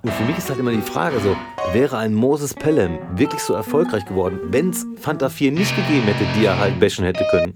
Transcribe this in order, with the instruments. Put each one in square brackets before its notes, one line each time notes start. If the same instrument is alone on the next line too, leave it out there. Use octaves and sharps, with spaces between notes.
[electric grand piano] A#1 E2 G3 G4 E5
F#4
B2 G4
C2 F#2 A#2 B3
A#5
C#5 D#5 F#5 C6 C#6
[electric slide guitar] C#4
F#3
F2
A4
B3
G#5
F#3
G4
A#3
E3
[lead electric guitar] C3 A3
D#5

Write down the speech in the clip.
Und für mich ist halt immer die Frage so, wäre ein Moses Pelham wirklich so erfolgreich geworden, wenn es Fanta 4 nicht gegeben hätte, die er halt bashen hätte können?